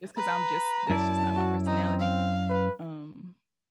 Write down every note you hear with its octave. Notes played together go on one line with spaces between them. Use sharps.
B4 A#5
F#2 E4 D5 A5
F#4
C4 D#4
F5
B4